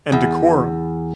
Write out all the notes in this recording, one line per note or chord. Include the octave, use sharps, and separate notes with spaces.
E2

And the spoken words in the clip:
and decorum.